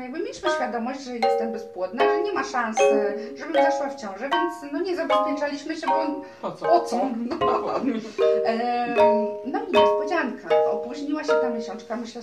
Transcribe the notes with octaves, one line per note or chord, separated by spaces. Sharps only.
D#5 A#5 D#6 G6
A#4 C#5 G5
G#4 C5 F5 G#5 C#6
G#4 C#5 G5
C#5 F5 G#5
F5 A#5 C#6 G6
C5 D#5 G#5 C6 D#6
C#5 G5 A#5 C#6
A#4 C#5 G#5 C6 G6
G#4 C5 F5 C6
G4 A#4 D#5
G#4 D#5 A#5
G#4 D#5 A#5 C#6
A#4 D#5 G#5
A#4 D#5 A#5 F6